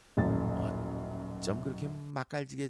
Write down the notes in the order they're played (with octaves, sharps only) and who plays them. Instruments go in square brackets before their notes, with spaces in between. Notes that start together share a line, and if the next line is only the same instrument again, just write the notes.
[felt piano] D#1 A1 F#2 A6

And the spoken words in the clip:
어쩜 그렇게 맛깔지게